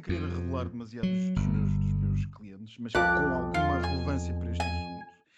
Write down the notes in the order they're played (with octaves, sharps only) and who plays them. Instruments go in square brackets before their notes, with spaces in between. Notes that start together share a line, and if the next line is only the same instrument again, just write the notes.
[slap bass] F2
F#3
G1
[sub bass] C2 [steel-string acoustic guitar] F2 [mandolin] D6 F#6
[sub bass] E2 [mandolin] F4
[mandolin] G#5
G#5